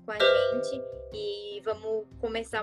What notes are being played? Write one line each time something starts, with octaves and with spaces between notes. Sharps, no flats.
G4 B4 C5 D#5 E5 F6